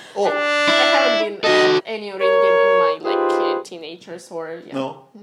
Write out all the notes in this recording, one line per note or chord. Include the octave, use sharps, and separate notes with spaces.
D4
E4
F#4 A4 D#5
A#4 C#5
D#4 F4 G4 G#4 B4 C5